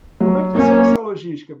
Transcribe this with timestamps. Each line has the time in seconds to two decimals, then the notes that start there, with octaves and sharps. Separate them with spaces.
0.20 F#3
0.53 A#3 C#4